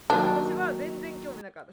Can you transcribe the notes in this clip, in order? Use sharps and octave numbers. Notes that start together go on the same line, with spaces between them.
D#3 F#3 A#3 D4 D#4 G4